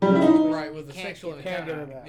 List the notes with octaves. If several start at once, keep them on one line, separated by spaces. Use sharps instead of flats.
G3
C#3
E4
D#4